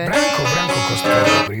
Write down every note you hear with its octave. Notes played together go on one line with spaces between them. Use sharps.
C#4 D4
B3
F#3 C#4
G2 C3
C#3 A3 D#4